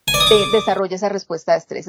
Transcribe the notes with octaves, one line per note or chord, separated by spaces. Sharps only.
G#5
D5
D#6
D6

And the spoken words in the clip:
desarrolle esa respuesta de estrés.